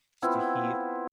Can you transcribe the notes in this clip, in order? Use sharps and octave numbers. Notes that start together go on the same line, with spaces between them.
B3 C4 E4 F4